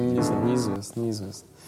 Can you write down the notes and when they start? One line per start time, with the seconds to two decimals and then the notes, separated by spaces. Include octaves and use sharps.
0.18 E2 B2 D3 A3
0.43 C#3